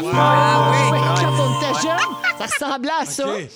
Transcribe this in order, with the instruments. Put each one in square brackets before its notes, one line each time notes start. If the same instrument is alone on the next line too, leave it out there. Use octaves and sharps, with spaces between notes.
[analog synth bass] C3 [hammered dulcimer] A#3 D4 [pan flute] C6